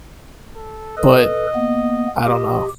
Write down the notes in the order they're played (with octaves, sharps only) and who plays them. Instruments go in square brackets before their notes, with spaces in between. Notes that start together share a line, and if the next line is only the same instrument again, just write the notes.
[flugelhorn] A4
[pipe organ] A4 B4 [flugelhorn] D#5
[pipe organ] A#3 B3
[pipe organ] G4 [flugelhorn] D#5